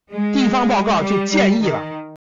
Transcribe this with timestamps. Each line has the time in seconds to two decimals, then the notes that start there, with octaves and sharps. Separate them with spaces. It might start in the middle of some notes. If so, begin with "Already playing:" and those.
0.10 G#3
1.00 G3
1.30 G3
1.60 D#3